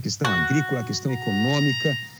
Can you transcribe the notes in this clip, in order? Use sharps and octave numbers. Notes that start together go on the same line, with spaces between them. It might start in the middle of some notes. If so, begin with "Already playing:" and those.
F#4
A#5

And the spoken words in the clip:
questão agrícola, a questão econômica.